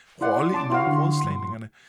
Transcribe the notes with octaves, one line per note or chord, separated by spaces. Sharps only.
E4 D5 F#5 C6
C#4 A5 D6
E4 F#4 F5
D3
G2